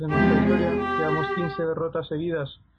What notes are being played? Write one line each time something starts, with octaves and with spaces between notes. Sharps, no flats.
E2 C3 F3 G#3 G4
G#4
G4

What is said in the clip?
en nuestra historia. Llevamos 15 derrotas seguidas